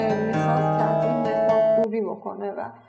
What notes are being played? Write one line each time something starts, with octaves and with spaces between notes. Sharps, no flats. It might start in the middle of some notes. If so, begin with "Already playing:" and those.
Already playing: G2 D#3 C4 D#4
G3
D#3
G#4
E4
C#4
A3
A3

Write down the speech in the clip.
می‌خواست که از این نفاق دوری بکنه و